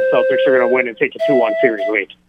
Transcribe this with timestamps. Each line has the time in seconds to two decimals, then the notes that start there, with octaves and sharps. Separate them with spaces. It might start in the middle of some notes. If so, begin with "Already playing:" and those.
Already playing: C5
1.19 E5
1.78 E5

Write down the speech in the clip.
the Celtics are going to win and take a two one series lead.